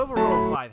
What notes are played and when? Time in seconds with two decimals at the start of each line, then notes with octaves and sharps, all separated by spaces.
0.16 A2 F#3 A3 A5
0.32 B5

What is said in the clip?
have a row of five